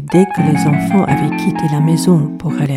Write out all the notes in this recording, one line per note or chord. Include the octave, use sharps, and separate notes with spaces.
A5
F#5 G#5
G#5
A2 F3 G#3 C#4 G5 A5
F#5 G#5
G5
E5 F#5
F5 G5
F3 A3 C4 D#4 F#5 G#5
G5 A5
G#5 A#5
F3 A3 C4 D#4
F#3 B3 D#4